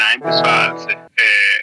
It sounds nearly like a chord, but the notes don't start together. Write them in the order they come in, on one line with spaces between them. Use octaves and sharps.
D3 E3 B2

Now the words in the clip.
egen besvarelse øh,